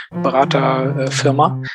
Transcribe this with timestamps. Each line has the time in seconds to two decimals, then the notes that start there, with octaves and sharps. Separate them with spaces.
0.13 F3
0.47 D#3
0.82 C#3
1.17 C3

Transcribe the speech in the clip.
Beraterfirma